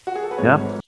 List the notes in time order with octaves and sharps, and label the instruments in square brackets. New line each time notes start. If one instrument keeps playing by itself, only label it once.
[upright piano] F#4
G#4
A4
B4
[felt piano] G#1 G#2 F3 [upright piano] C#5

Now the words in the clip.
yeah,